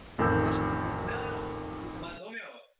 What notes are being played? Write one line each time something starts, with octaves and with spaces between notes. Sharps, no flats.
A1 F2 D#3 A#4 E6 G6